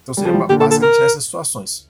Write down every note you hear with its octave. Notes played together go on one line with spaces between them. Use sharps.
G3
F3
E3 G3
A#2 D3 G4
A4
A4
A#4